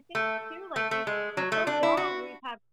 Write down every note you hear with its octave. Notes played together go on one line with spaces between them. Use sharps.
A3
A3
A3
G#3
F#3
A3
D4
E4
F#4